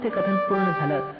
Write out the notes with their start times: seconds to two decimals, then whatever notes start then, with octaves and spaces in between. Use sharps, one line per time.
0.10 D5
0.52 G4